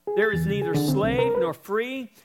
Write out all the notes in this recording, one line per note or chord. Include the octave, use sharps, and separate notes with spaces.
G#4
A6
E2
C#3
G#4
D3
C4
C2
A#4
B4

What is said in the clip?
There is neither slave nor free.